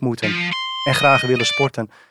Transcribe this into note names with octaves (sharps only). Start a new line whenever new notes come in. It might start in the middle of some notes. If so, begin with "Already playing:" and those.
F3
C6
D#5
D5